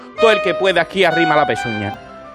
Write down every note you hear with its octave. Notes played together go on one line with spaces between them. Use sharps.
D#5
F#5
G5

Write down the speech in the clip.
Todo el que puede aquí arrima la pezuña.